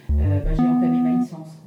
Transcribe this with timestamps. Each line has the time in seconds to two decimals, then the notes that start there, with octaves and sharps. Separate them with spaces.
0.09 D2
0.24 G2
0.44 D1
0.59 B3